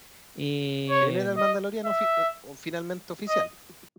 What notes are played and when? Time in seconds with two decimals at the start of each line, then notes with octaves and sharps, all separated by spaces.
0.90 C#5
1.37 D#5
1.86 E5
3.29 D#5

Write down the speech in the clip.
Eh, Él era el mandaloriano fi- eh, finalmente oficial.